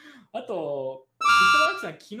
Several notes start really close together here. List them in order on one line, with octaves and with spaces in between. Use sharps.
E6 D6 F6